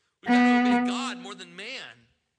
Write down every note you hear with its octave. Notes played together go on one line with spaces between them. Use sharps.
B3